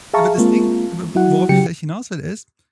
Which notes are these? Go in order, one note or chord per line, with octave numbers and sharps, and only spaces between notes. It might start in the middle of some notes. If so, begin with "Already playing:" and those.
G#4 E5 F5 A5 A#5 C#6
G#3 A#3 C4 F4
F#3 E4 F#4 F#5
C#3 F#3 G4 G5 C#7